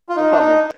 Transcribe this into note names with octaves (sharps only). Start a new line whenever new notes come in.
F4
D#4
D4
D#4